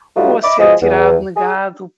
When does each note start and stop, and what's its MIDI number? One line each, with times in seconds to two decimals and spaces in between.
0.16 0.34 54
0.16 0.34 55
0.16 0.34 57
0.16 0.34 63
0.16 0.34 65
0.16 0.34 66
0.43 0.58 75
0.43 0.58 76
0.43 0.58 83
0.43 0.58 86
0.59 0.74 47
0.59 0.74 53
0.59 0.74 56
0.59 0.74 75
0.82 1.16 40
1.37 1.53 68